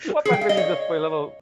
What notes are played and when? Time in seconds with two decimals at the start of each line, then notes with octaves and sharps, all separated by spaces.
0.25 G#4
0.33 G5
0.41 F5
0.49 D#5
0.57 C#5